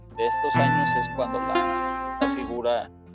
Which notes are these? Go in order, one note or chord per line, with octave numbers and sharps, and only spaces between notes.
A5
B2 E3
C4
F4
C#4